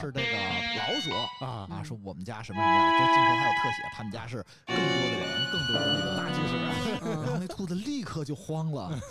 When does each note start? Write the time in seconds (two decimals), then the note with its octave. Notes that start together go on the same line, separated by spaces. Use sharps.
0.18 A#3
0.51 A#3
0.78 F#5
1.12 B5
2.56 E4 G#5 B5
4.68 A#2 F3 C#4 F#4 D5
5.24 F#6
5.73 C#2 D3 D5
6.27 B3